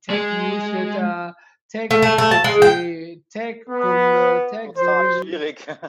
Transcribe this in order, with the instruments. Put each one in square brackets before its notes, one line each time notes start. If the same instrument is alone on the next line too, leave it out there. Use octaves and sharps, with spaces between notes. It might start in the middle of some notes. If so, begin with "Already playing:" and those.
[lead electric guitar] G#3
[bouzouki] A3
A3
A3
A5
G#3
G5
[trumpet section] B3
C5